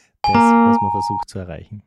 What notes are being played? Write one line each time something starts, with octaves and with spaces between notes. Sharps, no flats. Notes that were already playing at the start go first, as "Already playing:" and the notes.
G#5
A#3 A#5